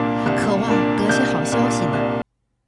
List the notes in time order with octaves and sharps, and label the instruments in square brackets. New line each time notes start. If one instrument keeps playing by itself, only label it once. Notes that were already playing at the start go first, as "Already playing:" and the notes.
Already playing: [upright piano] C2 A#2 A#3 D4
C2
A#2 A#3 D4
C2 G6
A#2 A#3 D4
C2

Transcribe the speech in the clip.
渴望得些好消息呢。